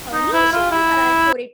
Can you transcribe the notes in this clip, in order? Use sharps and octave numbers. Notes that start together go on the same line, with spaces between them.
D#4
E4
F4
E4